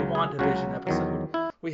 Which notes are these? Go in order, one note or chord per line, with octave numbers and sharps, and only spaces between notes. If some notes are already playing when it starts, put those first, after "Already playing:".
Already playing: C#2 C#3 F#3
G#4
C#2 C#3 F#3 F#4
E2 D#3 F#3
E4